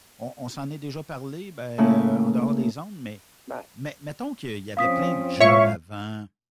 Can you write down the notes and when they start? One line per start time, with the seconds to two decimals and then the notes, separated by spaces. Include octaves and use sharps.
1.78 C#3 A3 A#3 C#4 E4
4.77 F3 C4 C#4 F5 D#6 B6
5.40 A2 G#3 F4 C#5 E5 F5 C#6